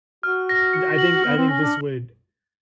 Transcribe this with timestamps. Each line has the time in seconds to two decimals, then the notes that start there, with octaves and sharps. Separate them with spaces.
0.23 F#4 F6
0.49 A#6
0.73 C#7
0.98 F#7
1.24 B3 F6
1.37 C4
1.48 C#4 A#6
1.62 D4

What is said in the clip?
I think I think this would